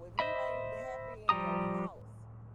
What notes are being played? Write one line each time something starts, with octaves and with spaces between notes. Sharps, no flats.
C5 D#5 E5 B5
F3 G3 G4 A#5 D#6